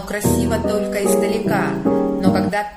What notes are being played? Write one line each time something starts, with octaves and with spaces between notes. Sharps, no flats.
E2 B2 G3 A#3
G3 B3 G4 B4 D#5
G3 A#3 E4 G#4 C#5
C#3 E3 G3
D#3 G3 A#3 C#4 G#4
G2 D#3 A#3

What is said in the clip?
красиво только издалека, но когда